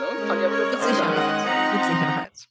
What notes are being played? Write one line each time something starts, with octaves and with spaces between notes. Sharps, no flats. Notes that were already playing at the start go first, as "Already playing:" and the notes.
Already playing: A#4 C#5
G#3 C#4
A#4 C#5
D#3 G#3 C#4 C5 D#5
D#5 F#5
F3 C4 D#4 F#5 A#5
F#5 A#5